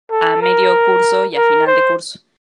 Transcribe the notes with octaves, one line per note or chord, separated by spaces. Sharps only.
A4
A#4
A#4
C5